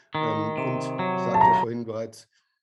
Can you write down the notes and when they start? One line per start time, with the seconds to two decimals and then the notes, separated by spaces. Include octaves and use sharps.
0.15 D#3
0.58 C3
0.99 F#3
1.34 A5
1.41 A#5